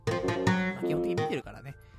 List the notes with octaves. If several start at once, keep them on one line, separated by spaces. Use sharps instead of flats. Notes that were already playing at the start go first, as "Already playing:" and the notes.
D#3
F2 F3
F#2
F3
F#2
F#3
F2
D#3